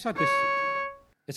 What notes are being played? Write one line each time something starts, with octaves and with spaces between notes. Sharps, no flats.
C#5